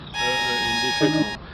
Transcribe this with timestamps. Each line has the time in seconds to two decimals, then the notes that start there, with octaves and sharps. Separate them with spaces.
0.15 G#5 A#5
1.01 D#3 D4 D#4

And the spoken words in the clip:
euh, une défaite en,